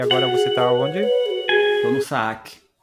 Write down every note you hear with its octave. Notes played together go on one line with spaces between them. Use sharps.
G#4
F#4 F#5
G#4
B4
C#5
B4
G#4
F#4
G#4 G#5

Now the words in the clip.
agora você está onde? Estou no SAC.